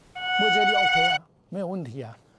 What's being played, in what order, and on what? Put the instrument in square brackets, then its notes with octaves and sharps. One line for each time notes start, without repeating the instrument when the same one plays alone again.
[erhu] F#5